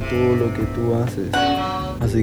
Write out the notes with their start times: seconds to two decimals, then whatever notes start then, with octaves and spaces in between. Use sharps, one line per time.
0.01 C3
1.33 C#3 F#4 F#5
1.57 F#3